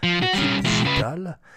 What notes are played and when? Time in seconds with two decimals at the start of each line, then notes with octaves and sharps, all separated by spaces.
0.03 F3
0.22 F#4
0.34 G3 C#4
0.65 E3 G#3
0.85 C#3 B4